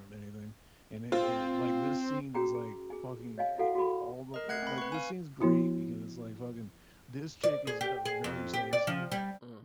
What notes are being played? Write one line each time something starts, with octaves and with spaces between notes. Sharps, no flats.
C4 F4
C#4 F#4 G#4 G5 A#5
G#4
G#4 G#5
C#5 D#5 F5 G#5
E4 F#4 A4 F5 F#5
F#4 G#4 B5
A#4 D#5
A3 F#5 F#6 G#6 C7
C4 B5
B4 C#6
F5 G#5
F3 B3 E4 F#4
D5
G#4
G4
G#4
F2
G4
D5
F3
G3